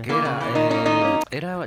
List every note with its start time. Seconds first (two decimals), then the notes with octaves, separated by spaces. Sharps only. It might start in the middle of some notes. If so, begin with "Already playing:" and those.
0.09 E3 A#3
0.25 C#3
0.41 E3 A#3
0.55 D#3 D#4
0.70 A#3 C#4 D#4
0.86 D#3 D#4
1.01 A#3 C#4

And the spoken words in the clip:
¿qué era? Eh, era?